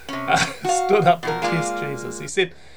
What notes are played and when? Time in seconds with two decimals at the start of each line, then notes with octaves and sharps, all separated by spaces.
0.09 C3 C#4
0.64 F#4 F5
1.23 B2 F3 A#4
1.42 G#3 A#3 F4 D5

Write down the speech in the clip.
uh, stood up to test Jesus. He said,